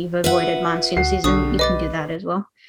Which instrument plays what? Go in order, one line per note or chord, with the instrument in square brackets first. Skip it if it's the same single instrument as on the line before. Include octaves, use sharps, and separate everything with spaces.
[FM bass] F4 [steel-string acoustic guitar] B4 E5 F#5
[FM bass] D2 [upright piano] F#4 C7
[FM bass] B1 [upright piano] D3 [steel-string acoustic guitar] G3 [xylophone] C#6 D#6
[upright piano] B4 [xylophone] D#5 D6 A6